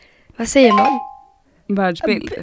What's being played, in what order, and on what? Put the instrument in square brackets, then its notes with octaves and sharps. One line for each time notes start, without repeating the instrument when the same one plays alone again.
[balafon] F5
C6
G5
G#5